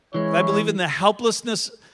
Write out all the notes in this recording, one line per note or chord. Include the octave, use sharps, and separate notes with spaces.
E3 G#3 C#4 E4 C#5